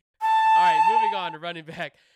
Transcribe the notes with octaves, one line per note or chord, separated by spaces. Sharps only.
A5